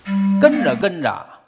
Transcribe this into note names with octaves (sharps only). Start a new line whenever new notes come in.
G3
C4
B3
A#3
A3